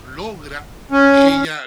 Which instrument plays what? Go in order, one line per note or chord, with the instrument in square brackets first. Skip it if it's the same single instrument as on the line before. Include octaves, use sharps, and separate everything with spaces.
[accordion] C#4